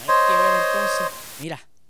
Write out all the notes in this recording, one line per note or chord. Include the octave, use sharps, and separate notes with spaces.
C5 C#5 D#5 C6